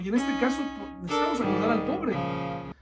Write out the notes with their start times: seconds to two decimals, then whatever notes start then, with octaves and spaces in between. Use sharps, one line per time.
0.15 C#4 D#4
1.07 D4 A4 A#4
1.40 G#2 D#3 G3
2.09 A#2 C#3 F3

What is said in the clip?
Y en este caso necesitamos ayudar al pobre.